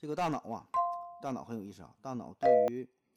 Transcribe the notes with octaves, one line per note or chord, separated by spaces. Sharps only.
F5 C6
B4 D#5 F5